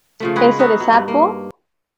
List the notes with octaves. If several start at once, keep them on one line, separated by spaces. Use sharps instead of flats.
C#3 F3 A3
G#3 F#4 G#4 B4
B3 D#4 F#4 E5
F#3
G2
A#3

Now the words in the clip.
S de sapo,